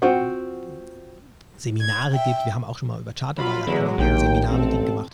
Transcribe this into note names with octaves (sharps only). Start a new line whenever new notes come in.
C4 F4 F#4 F#5
G#6
E5 G5
F#3 F4 B5
E2 D3 F#3 G#3
A#1 D#2 G5
A1 C4 A4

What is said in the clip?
ähm, Seminare gibt. Wir haben auch schon mal über Charterbar-Yachting ein, ein, Seminar mit ihm gemacht,